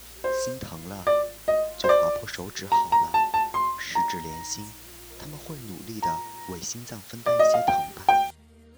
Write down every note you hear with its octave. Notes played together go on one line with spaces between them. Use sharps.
C5
D5
D#5
C5
D5
A#5
A#5
A5
A5
C6
A#5
A#5
D5
D#5
F5
G5
G5